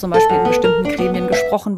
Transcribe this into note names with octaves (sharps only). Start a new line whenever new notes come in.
A4
F#2
B3
A#4
D4
B3
B3
E5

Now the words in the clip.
zum Beispiel in bestimmten Gremien gesprochen